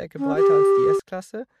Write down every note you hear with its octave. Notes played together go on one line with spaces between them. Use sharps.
C#4
G4